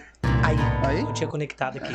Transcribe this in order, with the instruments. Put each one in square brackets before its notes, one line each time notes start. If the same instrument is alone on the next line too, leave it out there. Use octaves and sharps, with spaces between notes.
[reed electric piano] C2 [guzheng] A#2 D3
[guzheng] A2 B3 D#4